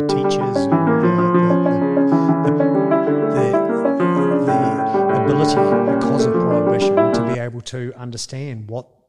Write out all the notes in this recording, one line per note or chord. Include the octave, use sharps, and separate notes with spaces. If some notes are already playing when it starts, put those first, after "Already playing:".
Already playing: D3
G3
G3
G3
C#4
E3
A#3
F3
F3
F3
C#4
C#4
C#3
C#4
E3
E3
D3
C#4
G3
E4
D3
A3
G3
E4
A#3
C#4
F3
C#3
D4
A2
A2
A2
G3
A2
D3
D3
G3
A#2
C#4
A#2
A3
F3
D4
G3
G3
E4
A#2